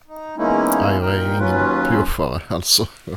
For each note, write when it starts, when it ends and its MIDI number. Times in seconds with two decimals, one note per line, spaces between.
0.08 0.36 63
0.37 0.97 40
0.37 0.97 56
0.37 0.97 58
0.37 0.97 61
0.37 0.97 63
0.37 0.97 64
1.01 1.38 46
1.01 1.38 63
1.01 1.38 70
1.01 1.38 79
1.39 2.03 39
1.39 2.03 54
1.39 2.03 61
1.39 2.03 65
1.39 2.03 71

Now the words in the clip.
ja, jag är ju ingen pushare alltså.